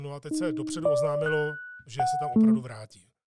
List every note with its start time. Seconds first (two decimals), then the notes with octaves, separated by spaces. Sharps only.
0.31 D#4
0.85 D5
1.26 F#6
2.00 F#5
2.36 A3